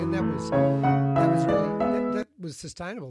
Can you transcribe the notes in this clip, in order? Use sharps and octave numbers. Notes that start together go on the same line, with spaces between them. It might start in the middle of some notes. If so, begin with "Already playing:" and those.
Already playing: F#2 E3
A3
C#3 C#5
C#3 F#5
E3 E5
G#3 D5
B3 E5